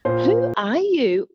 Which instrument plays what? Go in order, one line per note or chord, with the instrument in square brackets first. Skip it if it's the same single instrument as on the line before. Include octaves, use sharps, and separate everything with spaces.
[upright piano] A#2 C5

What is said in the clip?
"Who are you?